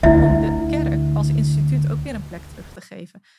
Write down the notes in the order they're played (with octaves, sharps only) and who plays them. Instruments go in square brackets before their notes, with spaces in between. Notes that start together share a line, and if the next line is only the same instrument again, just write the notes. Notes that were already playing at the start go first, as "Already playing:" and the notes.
[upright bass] D2 [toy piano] E4 E5